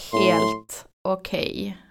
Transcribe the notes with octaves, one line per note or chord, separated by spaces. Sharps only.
A2 C6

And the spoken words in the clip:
helt okej okay